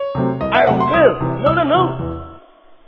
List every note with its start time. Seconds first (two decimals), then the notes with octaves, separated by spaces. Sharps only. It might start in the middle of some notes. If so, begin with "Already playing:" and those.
Already playing: C#5
0.15 C3 F#3 A3 C4
0.41 C2 D#5
0.55 E5
0.67 C3 F#3 A3 C4 F#5
0.80 C6
0.94 C2 D#6
1.20 C3 E3
1.46 C2 E6
1.73 C3 E3
1.99 E2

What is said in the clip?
Iron Man? Não, não, não.